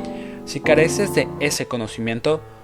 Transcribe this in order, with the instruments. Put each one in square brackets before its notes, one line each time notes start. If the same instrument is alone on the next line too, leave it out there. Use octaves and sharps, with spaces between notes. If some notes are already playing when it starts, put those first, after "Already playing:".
Already playing: [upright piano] A2 G3 B3
F2 D3 F3 B3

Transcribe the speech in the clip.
Si careces de ese conocimiento,